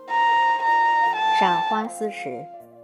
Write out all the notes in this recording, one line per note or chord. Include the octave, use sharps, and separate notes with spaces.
A#5
A#5
A5